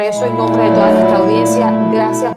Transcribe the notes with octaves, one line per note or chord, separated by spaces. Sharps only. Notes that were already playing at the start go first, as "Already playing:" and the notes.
Already playing: G#3
A#2 E4
A3
F#3
D#4
A#2 E4
A#2
A3
B2
A3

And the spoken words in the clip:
eso en nombre de toda nuestra audiencia, gracias